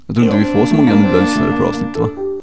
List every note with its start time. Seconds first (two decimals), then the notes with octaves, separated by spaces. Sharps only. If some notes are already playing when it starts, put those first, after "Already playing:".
0.22 C4 D4
0.38 C4
0.55 A#3
0.71 A3
0.87 A#3
1.03 C4
1.20 A#3
1.36 A3
1.52 A#3
1.74 A#3
1.95 A4
2.17 G4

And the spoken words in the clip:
Jag tror inte Ja. vi får så många nya lyssnare på avsnittet va?